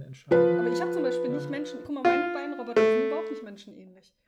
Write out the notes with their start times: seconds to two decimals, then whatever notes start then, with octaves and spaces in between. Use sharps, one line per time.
0.31 F3 B4
2.05 F4
2.76 A3